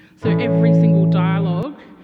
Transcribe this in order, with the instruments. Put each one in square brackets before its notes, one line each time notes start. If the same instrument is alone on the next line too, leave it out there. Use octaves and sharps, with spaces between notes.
[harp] A2 E3 A3 C#4 E4